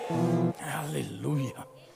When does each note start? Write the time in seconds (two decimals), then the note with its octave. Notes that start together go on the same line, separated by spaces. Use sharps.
0.10 E3
0.14 B2
0.18 F3